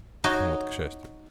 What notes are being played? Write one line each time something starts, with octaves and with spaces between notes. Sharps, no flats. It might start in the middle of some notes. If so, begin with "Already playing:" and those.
D#4 F#4 C#5 D#5